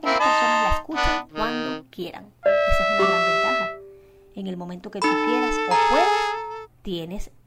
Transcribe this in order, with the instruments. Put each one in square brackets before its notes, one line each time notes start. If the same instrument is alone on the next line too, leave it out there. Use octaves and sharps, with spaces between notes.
[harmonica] A#3 C4 E4
D#4 A5 C6
B3 D4
D#3
[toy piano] D5 [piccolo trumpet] E5
[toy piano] G4 D6
[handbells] D#4 B5 [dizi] A4
[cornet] G#4 [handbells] A#5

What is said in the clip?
que las personas la escuchen cuando quieran. Esa es una gran ventaja. En el momento que tú quieras o puedas, tienes